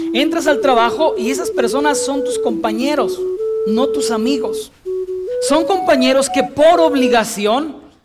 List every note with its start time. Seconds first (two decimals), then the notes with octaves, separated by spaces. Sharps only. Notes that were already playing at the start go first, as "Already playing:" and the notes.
Already playing: E4
0.44 F#4
0.53 A4
0.62 F#4
0.70 A4
0.79 F#4
0.89 A4
0.98 F#4
1.07 A4
1.17 F#4
1.25 A4
1.35 F#4
1.44 A4
1.53 F#4
1.70 A4
1.91 B4
2.12 C#5
2.15 B4
2.33 A4
2.49 E4
2.64 E4
2.80 E4
2.96 F#4
3.17 F#4
3.38 A4
4.86 F#4
5.07 F#4
5.28 B4
5.49 C#5
5.70 F#5
5.91 E5
6.12 C#5
6.28 F#5
6.60 E5
6.75 B4
6.97 B4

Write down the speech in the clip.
Entras al trabajo y esas personas son tus compañeros, no tus amigos. Son compañeros que por obligación